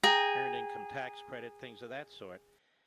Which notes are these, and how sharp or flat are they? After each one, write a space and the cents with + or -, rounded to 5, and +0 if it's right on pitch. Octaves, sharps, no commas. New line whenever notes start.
G#4 -20 G5 +0 A#5 +0